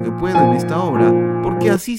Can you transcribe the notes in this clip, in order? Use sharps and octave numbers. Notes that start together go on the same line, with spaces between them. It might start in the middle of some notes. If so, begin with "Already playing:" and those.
Already playing: A#2 F3
A#2 F3 G#5
A#2 F3
A#2 F3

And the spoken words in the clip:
que puedo en esta obra porque así